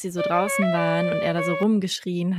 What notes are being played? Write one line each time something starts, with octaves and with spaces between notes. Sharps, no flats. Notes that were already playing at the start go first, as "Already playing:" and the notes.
D5
D5
C#5
E5
D5
C#5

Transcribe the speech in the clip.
sie so draußen waren und er da so rumgeschrien